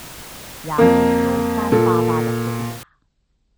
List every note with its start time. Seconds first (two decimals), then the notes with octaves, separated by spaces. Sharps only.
0.78 F2 A#3
1.72 A#2 A4